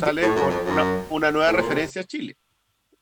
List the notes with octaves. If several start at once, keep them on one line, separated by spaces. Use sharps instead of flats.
A2
F#2
F2
F#2
A2
A#2
C3